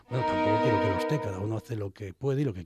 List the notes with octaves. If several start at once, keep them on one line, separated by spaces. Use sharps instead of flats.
B3 D#4 A#4